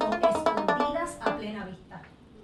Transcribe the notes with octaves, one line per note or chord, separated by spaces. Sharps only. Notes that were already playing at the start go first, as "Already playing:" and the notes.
D#4
F4
E4
D#4
E4
D#4
D4
D4
D4